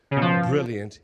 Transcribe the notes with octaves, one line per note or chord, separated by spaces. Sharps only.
C#3
B2
F3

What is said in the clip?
brilliant.